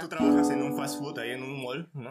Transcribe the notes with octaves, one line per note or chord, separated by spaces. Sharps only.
B3 D4 G#4